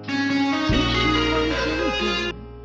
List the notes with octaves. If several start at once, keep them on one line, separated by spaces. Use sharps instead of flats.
C#4
C#4
D#4
F#4
G#4
A#4
A#4
C#5
C5
G#4
F4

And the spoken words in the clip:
继续往前走，